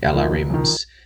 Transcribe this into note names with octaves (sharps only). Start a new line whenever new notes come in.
A#2 F3 A#3 D#4
F1
F2 D#3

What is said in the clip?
LRMs